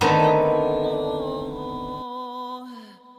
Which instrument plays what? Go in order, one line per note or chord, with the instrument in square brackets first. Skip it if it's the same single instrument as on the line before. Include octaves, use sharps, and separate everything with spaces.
[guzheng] D3 D#3 A3 B3 C4 D#4